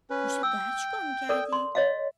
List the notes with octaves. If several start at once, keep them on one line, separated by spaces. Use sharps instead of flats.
C#4 B4
G5 E6
A4 A#4 D5
C6
C#5 D#5 F5